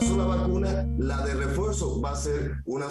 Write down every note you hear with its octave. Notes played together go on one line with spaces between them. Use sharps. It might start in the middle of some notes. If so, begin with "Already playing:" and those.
C#2 A#3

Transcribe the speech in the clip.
sola vacuna, la de refuerzo va a ser una